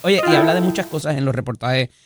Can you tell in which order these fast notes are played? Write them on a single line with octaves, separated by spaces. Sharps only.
D#5 F4 G5 E4 A4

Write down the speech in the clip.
Oye, y habla de muchas cosas en los reportajes.